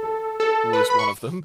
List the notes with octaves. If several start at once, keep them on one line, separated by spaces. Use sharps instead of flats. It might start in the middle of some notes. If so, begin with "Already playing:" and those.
Already playing: A4
A4
B4
B5
C#6